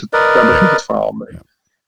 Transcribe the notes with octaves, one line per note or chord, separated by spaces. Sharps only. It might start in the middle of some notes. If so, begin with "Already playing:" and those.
A#4 B4 D5 D#5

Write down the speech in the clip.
het, daar begint het verhaal mee.